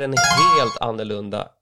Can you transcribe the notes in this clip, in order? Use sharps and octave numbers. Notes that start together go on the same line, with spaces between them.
F5
G#5
C6
C#6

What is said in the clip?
en helt annorlunda